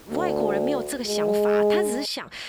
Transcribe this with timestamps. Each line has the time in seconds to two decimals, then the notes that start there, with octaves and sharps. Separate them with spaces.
0.10 D2
1.06 G#3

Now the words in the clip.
外国人没有这个想法，他只是想